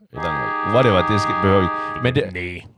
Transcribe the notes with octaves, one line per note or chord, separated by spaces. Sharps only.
G#3 D#4 G4 G#4